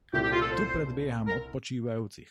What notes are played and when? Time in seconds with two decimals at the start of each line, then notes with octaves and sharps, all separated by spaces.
0.13 C2 A#2 A3 C4 E4 G4
0.23 G4
0.32 F4
0.41 A4
0.51 C5
1.27 A#4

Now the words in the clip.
Tu predbieham odpočívajúcich